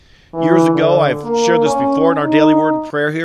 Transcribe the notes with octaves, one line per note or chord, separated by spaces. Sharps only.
E3
D3
A#3
C#4
D#4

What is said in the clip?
Years ago, I've shared this before in our daily word and prayer here.